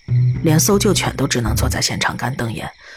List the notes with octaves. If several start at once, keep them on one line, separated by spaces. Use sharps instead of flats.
B2
D3 C4
B1
C4
G#1 D2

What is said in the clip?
连搜救犬都只能坐在现场干瞪眼，